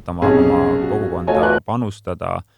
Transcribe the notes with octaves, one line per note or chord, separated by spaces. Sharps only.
B1 C3 C#4 G#4
F#4
A3 F4 F#4 C#5 D#5 G#5
A#4 B4 G#5 F#6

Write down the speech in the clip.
et oma, oma kogukonda panustada,